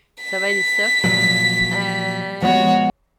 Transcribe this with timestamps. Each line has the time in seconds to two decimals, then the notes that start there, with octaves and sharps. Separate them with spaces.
0.24 B6
1.04 A#2 F3 F#3
2.42 F3 G#3 B3 F#4 C#5